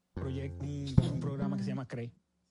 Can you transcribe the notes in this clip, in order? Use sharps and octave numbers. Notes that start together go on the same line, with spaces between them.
F2
B2 E3 F3 G#3
G3